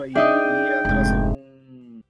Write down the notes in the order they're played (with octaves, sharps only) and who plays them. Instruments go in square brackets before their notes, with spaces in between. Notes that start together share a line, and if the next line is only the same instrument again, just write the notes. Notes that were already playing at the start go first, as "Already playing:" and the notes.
[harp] D4 D#4 D#5 [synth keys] G#4 E5 [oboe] G5
[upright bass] F1 G#2